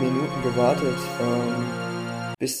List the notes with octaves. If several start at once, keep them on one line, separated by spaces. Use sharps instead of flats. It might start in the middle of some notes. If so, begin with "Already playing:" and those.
Already playing: C#3 F3 C#6
F6
A#2 F3